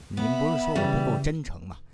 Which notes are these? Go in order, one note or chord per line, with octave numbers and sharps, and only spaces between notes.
B3 E5 B5
C#3 E3 G3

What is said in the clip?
你们不是说我不够真诚吗？